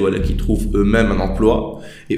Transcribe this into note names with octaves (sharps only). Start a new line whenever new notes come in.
D#1 D2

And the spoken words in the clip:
ou qu'ils trouvent eux-mêmes un emploi. Et